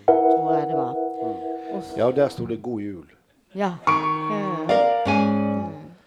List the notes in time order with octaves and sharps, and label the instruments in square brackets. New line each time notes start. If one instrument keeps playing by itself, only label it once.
[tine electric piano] E4 A#4 B4 E5 F#5
[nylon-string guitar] D#3 [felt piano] C#6 D7
[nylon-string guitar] A#4 F5 [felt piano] D5
[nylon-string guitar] G#2 C#4 G#5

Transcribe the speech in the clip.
tror jeg det var. Og s- Ja, og der sto det 'God jul'. ja. ja.